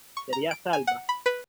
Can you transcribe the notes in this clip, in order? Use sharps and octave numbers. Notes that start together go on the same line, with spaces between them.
C#6
A#5
D7
G#5
F#5
B5
B4